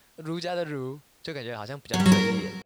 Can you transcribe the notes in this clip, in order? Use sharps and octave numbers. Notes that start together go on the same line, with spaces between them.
F#3
G3
F#3
A#4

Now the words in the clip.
儒家的儒，就感觉好像比较醉一点。